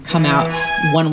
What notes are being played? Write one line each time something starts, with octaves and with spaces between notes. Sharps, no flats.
E3
G#5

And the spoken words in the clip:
come out one